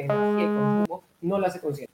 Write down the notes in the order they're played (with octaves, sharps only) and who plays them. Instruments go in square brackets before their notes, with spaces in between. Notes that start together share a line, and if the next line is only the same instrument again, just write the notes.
[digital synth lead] G#3